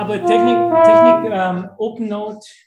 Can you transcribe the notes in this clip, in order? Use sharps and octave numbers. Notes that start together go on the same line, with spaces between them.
F4
E4